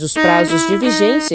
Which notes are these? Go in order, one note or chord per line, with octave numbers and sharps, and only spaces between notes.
D#4
E4
D#4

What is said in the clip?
dos prazos de vigência